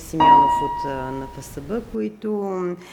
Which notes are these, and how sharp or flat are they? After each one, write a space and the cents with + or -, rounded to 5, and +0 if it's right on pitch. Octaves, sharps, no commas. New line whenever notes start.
A#5 +35